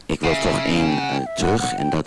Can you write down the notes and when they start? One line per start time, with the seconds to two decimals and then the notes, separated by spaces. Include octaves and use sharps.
0.23 C#3 E5 F#5
0.75 F5
0.88 G5
1.00 F#5
1.13 G5
1.26 E5
1.43 F#5
1.60 F#5
1.78 G5